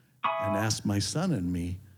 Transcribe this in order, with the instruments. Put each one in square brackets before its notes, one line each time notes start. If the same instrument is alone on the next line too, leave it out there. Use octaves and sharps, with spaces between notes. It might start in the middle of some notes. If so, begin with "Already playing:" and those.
[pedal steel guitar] E5 G#5 B5 C#6 D#6